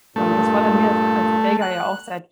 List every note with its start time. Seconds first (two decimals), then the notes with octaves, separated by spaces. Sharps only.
0.16 G2 A#2 A3
1.61 F#6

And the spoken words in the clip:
Ähm, das fordern wir als Träger ja auch seit